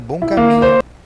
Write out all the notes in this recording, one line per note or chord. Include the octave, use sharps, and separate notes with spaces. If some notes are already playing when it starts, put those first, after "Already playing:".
E4
A#3
C5